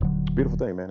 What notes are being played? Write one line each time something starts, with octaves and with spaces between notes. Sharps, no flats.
D#1 D3 F#3